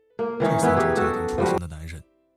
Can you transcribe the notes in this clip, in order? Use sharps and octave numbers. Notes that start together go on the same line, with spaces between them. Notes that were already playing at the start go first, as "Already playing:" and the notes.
A#3
D#3 E3 C#4 D#4
B3 C#4 E4 B4
D#4 G4 G#4
F#3 F#4 A4
F3 G3 F#4